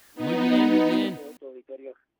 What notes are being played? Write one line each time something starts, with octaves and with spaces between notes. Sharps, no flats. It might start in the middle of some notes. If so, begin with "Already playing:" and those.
B3 D#4